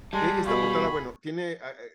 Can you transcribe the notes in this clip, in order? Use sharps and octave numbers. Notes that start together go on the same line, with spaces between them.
G3 G#3 A5
B2 G#4 F5 B5 C#6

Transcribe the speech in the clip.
que esta portada, bueno, tiene, eh,